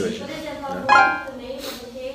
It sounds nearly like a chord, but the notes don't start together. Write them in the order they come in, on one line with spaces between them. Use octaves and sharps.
G#5 C6 F6 G5